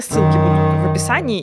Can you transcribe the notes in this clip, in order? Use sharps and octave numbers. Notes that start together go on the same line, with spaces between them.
F#2 D#3